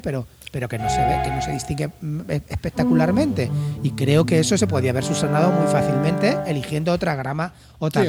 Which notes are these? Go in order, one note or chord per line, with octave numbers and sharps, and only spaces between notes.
C2 F4 G#4 F5 F#5
B3
G2
D3
A2
B2
G2
D3 G3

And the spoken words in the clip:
Pero, pero que no se ve, que no se distingue mm, e- espectacularmente. Y creo que eso se podía haber subsanado muy fácilmente eligiendo otra grama, otra Sí,